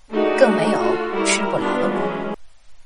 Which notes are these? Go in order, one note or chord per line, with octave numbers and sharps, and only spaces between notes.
A3 D4 D#4 F#4 G#4
F4 F#4 A4
G3 E4 A#4
G3 B3 D4 E4 F4
E3 F#3 G#3 C#4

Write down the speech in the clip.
更没有吃不了的苦。